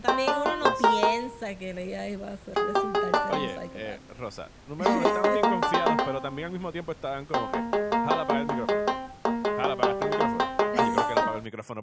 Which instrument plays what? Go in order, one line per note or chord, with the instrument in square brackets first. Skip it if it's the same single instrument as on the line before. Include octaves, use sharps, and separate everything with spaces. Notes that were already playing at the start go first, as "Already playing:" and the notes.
[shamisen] C4
D4
F4
C5
A#4
A#4
G#4
G4
G#4
D4
C4
A#3
G#3
G#3
A#3
D4
C4
A#3
C4
C4
A#3
G#3
A#3
C4
A#3
A#3
G#3
C4
A#3
G#3
G3
G3
G#3
G#3
A#3
C4
G#3
A#3
D4
D#4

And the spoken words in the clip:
También uno no Entonces- piensa que ella iba a ser- resultar ser Oye, un eh. Rosa, número uno, estaban bien confiados, pero también al mismo tiempo estaban como que, jala, apaga el micrófono. Jala, apagaste el micrófono. Ah, yo creo que le apago el micrófono.